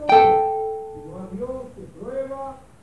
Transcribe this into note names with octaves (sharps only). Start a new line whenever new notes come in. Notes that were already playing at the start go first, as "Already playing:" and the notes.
A4 G5